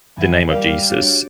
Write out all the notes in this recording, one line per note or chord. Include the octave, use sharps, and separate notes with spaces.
E3 E5 F#5 G#5
G3 G4 A#4 D5 F5
D4 F#4 G4 C#5